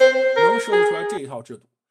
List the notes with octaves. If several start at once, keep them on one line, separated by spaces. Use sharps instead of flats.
C5
A#4
G#4